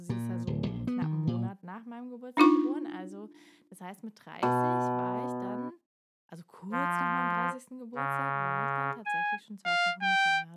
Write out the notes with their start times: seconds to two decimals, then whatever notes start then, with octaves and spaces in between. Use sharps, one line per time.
0.09 A#2
0.47 D1
0.66 A#1
0.87 B3
1.02 D#3
1.27 A#2
2.37 D4 D#4 F4 C#6
4.43 B2
6.72 F3
7.95 C#3
9.06 G#5
9.65 F5
10.02 G5